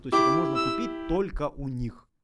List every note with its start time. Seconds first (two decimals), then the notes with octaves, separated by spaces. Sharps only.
0.12 E4 G4 D6
0.56 E6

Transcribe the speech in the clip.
То есть это можно купить только у них.